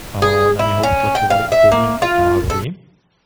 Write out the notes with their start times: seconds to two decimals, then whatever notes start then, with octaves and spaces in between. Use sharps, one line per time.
0.22 G#4
0.59 E4
0.83 C#4
1.15 G5
1.30 F5
1.52 E5
1.72 A#3
2.02 F4
2.50 A4